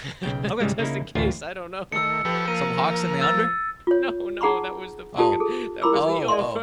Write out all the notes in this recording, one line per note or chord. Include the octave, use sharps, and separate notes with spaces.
B1 C#3 G5
G#2 C#3 E3 G3 G#3
C#3 A#3 D#4 E4
A1 D2 F4 A#4 B4 G#5
D#3 A3 E6 C#7
F3 G4 A4 B4
A#3 A#4 D#7
E6 A6
F4 C#5
D#4 G#4 F#5 A#5 B5 C#6
D#4 F4 G4 A4 A5
G#4 A4
E4 A#4 B5 D6 E6
D5 E5 C6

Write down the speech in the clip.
Okay, just in case. I don't know. So Hawks in the under. No, no, that was the Oh. fucking that was Oh, the oh, over.